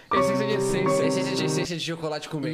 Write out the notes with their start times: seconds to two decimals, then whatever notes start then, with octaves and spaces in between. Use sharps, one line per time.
0.11 D6
0.15 C3 C#5 C#6
0.33 C3
0.51 G3
0.69 D#3
0.86 C3 C#5 C#6
1.03 C3
1.22 G3
1.38 D#3